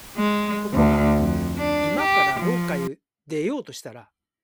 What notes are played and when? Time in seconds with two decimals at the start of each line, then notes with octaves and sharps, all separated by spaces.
0.17 G#3
0.74 D2
1.19 F2
1.58 D4
2.00 G4
2.40 F3